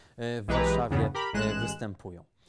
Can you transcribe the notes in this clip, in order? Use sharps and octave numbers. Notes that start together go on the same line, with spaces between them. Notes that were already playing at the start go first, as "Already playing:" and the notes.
B1 E3 G#3 G4 B4 A#5
E2 G2 C#3 B3
G4 A#4 B5
A1 G#3 F#6 E7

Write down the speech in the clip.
e, w Warszawie e, występują.